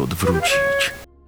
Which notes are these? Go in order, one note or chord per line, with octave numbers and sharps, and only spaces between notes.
B4
G4
F5
C#5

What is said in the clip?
odwrócić,